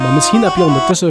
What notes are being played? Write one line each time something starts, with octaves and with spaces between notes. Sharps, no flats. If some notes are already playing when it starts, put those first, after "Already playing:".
Already playing: D#4 F4
G4
F#4
F4
E4 F#4